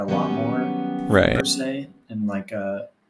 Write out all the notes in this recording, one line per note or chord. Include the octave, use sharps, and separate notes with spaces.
D#3 F#3 G3 A3 B3 C#4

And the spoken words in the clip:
a lot more, right? Per se, and like uh,